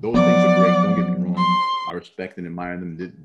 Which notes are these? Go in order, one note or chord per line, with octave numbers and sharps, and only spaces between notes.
F3 F#3 B3 D5 F#5
C6